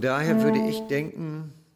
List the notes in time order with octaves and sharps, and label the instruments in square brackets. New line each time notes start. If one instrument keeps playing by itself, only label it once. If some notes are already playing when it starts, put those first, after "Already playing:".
[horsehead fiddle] A3